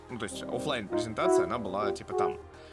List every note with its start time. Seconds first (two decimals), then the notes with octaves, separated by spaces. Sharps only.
0.31 C3 D#3 G3 C4
0.91 D#4 F4
1.22 E4 F#4
1.51 B2 G3 B3
1.82 F4 G4
2.11 F#4 G#4